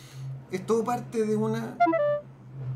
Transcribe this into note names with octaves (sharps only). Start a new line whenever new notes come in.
F5
E4
E5
D5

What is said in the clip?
Es todo parte de una.